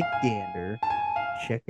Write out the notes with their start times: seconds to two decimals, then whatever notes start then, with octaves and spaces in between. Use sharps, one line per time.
0.01 F5
0.12 G#5
0.83 A5
0.90 G#5
1.16 F5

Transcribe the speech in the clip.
take gander, check